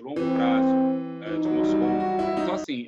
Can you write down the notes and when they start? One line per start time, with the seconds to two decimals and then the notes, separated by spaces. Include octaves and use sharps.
0.16 E3 C4
1.26 E3 D#4
1.45 F#3
1.63 G3
1.82 F#4
2.00 F#4
2.19 E4
2.37 D#4